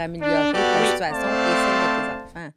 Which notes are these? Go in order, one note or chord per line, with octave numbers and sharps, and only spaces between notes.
D4
B3 F#4 G4 A4 B4 D5
A3 C4 C5 D5 F5 A5